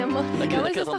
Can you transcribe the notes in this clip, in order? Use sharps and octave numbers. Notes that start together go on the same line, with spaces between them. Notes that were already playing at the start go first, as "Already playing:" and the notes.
Already playing: G3 C4
G2
D#3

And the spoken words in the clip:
Jeg må, jeg må liksom sånn...